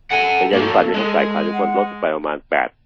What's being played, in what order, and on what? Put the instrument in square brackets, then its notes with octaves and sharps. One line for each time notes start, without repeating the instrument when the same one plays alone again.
[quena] A4 [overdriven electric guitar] F#5 G#5
[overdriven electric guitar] A#3 F#4
G#3
[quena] F#5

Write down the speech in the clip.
ในยาสีฟันนี่เขาใส่ความเข้มข้นลดลงไปประมาณแปด